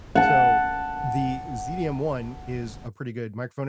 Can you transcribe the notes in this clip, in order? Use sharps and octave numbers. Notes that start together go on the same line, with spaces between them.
F#5 A5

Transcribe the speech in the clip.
So the ZDM1 is a pretty good microphone.